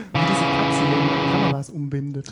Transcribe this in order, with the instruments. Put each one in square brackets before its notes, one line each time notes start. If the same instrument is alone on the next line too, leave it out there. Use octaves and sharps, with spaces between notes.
[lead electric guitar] C#3 E3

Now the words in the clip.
wie diese Katzen, denen man Kameras umbindet.